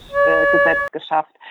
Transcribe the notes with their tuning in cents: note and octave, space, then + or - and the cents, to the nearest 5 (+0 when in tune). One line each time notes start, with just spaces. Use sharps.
C#5 +40